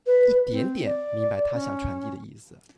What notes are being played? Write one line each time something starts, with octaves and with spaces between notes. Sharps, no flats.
B4
C4
D5
C#4